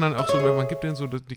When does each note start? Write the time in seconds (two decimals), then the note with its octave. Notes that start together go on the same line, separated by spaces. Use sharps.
0.18 E5
0.29 C#5
0.39 G#4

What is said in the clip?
dann auch so, man gibt denen so die